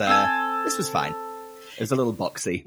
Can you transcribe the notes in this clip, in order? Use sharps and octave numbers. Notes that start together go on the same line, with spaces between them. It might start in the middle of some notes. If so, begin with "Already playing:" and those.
C4 A4 G#5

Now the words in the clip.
uh this was fine. It was a little boxy.